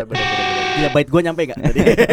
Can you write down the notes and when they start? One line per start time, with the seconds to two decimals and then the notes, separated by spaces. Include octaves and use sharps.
0.15 F#4 G4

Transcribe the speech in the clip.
bener bener bener gila bait gue nyampe gak tadi?